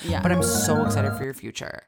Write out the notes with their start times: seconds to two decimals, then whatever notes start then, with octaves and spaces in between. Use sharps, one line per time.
0.09 F#2
0.24 F3 G#5
0.33 C#5
0.40 A#3 F5
0.54 G#2 F#5
0.64 G#5
0.70 A#3
0.75 F5
0.86 G#2 D#5
0.96 F5
1.06 F5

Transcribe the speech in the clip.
Yeah. But I'm so excited for your future.